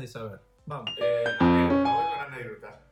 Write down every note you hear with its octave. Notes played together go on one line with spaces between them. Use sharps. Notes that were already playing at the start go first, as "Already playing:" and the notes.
F7
D5
G6
F2
C#4
G#5